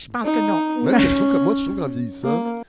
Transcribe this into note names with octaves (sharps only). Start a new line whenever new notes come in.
D#4
C#4
A#3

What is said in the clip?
Je pense que non. Même que je trouve que moi, je trouve qu'en vieillissant,